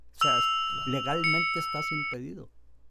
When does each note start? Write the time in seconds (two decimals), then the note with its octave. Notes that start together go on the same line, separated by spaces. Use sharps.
0.21 E6 F7
1.24 C#7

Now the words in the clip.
O sea, legalmente estás impedido.